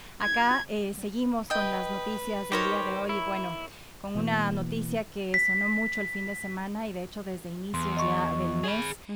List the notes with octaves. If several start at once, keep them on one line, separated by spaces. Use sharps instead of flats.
G#6
B4 D#5 G5
D#4 G4 A#4 C5 C#5
E4
B2 E3 A#3
B6
E2 C6
D#5 C#6
G#4 B5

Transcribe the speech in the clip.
acá eh, seguimos con las noticias del día de hoy. Y bueno, con una noticia que sonó mucho el fin de semana y de hecho desde inicios ya del mes.